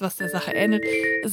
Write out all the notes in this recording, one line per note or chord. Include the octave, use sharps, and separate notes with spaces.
D4 A4 D5 A6
E4 A4 D5 A#6
E4 A4 C5 C7
D7
A#6